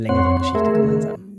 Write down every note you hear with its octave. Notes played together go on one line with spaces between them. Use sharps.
F2 C4 C#5 F#5 C6
A3 G#4 A#4 E5
D#3